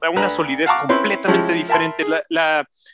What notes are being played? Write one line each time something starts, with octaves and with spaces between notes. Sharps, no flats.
D2 B4 A#5
F5 F#5 A5 A#5 C#6 D6
C4 C#4 E4 B4 C6
C#3 F3 G#3 C#4 E4 G4
A#4 E5 G5 A5 B5 C6
G#4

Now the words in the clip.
Da una solidez completamente diferente. La,